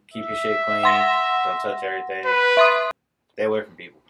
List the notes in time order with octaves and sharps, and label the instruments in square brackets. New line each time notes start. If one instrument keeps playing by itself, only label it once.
[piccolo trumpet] E5
[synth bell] F#5 C6 A#6
[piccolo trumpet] B4
[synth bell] E5 C6 D#6